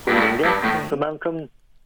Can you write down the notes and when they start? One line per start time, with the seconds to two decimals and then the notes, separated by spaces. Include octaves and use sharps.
0.08 G2
0.17 A2
0.45 G2
0.63 A2